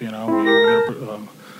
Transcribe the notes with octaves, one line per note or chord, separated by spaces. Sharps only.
C4 E4
G4 A#4 A#6
A5 F6 G6